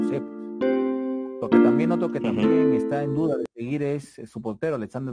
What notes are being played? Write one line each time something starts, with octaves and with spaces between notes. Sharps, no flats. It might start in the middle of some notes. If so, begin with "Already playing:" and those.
Already playing: A3 D4 F4
C4 G4 C5
A#3 D4 F4
A3 C4 E4 A4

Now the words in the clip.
sé, pues. Porque también noto que también está en duda de seguir es, es su portero Alexander